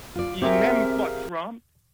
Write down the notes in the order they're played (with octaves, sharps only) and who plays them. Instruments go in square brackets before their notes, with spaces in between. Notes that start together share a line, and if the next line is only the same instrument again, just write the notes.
[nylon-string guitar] F4 D5
[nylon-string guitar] C4 [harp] G4 G#4 A#4 [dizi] E5
[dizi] F5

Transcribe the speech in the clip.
qui n'aime pas Trump